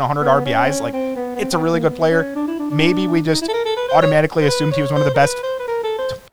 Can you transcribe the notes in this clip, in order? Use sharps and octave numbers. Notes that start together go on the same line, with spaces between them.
B3
C#4
C4
C#4
C4
B3
B3
C4
C4
B3
A#3
B3
C#4
D4
E4
D4
D4
D#4
E4
A4
A#4
A4
B4
C5
C#5
C5
B4
C#5
C5
A#4
B4
C5
B4
A#4
A4
C5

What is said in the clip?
100 RBIs? Like, it's a really good player. Maybe we just automatically assumed he was one of the best t-